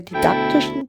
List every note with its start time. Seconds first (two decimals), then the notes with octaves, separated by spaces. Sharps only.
0.15 D2 B2 E4 A4 G5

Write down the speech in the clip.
didaktischen